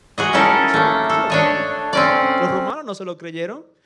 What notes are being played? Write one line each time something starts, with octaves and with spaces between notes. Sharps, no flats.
F#4 G#4 D#5
C#4 D#4 E4 A4 A#4
A3 A#3
A4
D4 C#5 D#5
C4 C#4 D5